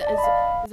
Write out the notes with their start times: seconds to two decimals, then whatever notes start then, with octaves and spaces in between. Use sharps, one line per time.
0.02 D5
0.07 A5
0.13 D#5
0.18 B5
0.24 F5